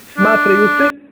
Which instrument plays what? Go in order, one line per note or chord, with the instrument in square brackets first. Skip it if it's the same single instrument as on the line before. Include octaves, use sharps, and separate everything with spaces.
[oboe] D4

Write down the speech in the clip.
smatraju se